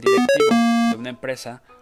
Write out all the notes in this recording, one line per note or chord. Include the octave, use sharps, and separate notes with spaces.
G4
B3
C#5
A4
A#3